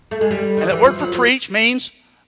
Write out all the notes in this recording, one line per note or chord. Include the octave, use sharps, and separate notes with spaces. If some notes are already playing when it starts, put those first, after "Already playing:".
A3
G#3
G3
D#3
E3
F3
F#3
F3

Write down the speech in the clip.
And that word for preach means